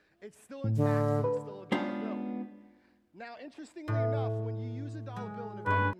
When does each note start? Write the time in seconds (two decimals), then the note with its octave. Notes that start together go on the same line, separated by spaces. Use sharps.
0.64 A2
0.76 D3
1.24 B4
1.72 G#3 B3 C#4 D4 F4 G4
3.88 A2
5.16 G#3
5.66 G2 C#4 B4